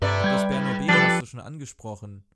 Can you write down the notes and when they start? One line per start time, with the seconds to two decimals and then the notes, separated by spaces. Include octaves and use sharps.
0.02 G2 C3 A3 B4 D5 D6
0.24 G3 G5 G#6
0.52 G#2
0.88 F3 D4 G4 A4 B4 A6